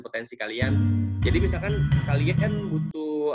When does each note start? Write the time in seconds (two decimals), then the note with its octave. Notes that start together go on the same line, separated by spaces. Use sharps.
0.61 G2 A#3 D4
1.22 A1 D#2 G3 B3
1.69 C#2 D3
1.94 G2 B2 D#3 E3
2.37 D#3 G#3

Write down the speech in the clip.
potensi kalian. Jadi misalkan kalian butuh